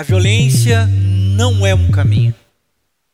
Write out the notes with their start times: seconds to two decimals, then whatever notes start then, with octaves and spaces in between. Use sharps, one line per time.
0.09 G2
0.24 G#2
0.39 C3
0.54 A#2
0.69 G2
1.74 F2
1.89 G2
2.05 G#2
2.17 A#2